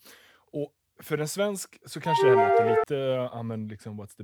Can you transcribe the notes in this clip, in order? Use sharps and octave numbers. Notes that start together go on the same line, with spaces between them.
A#5
G4
F5
A#4
A4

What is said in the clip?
Och för en svensk så kanske det här låter lite, ja men liksom what's the